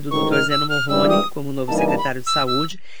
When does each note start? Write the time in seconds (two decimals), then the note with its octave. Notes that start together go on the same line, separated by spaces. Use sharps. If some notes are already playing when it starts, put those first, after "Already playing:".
0.11 A1 G#2 D#3 C#6
0.31 F6
0.50 E6
0.69 F6
0.89 G#1 G2 E3 G3 E6
1.09 D#6
1.68 G2 E3 G3 A#3 D#4 A5
1.78 G#5
1.88 A5
1.98 B5
2.27 E6
2.47 E6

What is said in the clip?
do Dr. Zeno Morrone como novo secretário de saúde.